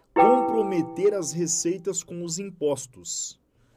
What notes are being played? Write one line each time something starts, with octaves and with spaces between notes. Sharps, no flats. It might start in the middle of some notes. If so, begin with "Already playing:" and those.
E4 G4 B4 G5 D6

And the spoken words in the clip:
comprometer as receitas com os impostos.